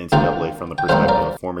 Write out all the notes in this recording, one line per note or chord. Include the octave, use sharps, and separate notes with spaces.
D2 D3 A#3 D4 F4 D5 G5
G5
F2 C3 G3 A#3 C5 F5
A#4 D5